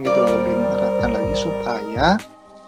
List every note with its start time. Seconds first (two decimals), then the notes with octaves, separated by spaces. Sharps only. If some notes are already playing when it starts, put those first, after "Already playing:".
0.05 G3 F4 A#4 C5 D5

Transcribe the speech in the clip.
gitu lebih mengeratkan lagi supaya